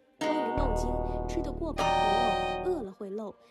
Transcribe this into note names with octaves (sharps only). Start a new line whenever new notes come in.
B2 G#3 D#4
D#1
E2 F#3 D5 D#5 G5 A#5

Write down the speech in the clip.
关于漏精，吃得过饱会漏，饿了会漏，